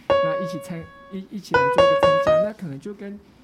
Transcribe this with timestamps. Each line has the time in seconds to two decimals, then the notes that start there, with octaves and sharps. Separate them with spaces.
0.10 C#5
1.54 B4
1.78 C#5
2.03 C#5
2.27 D#5